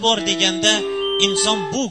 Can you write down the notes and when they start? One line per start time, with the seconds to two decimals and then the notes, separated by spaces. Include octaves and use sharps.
0.15 E4 B4 E5
0.74 C#4 G4 A#4 F7
1.01 G7
1.36 A5
1.52 A4 G#5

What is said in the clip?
bor deganda inson bu